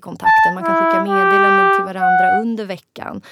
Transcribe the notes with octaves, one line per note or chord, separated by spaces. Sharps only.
A5
E4
G4
F#5